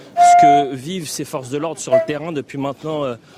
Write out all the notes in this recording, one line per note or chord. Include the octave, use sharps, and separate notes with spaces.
F5
E5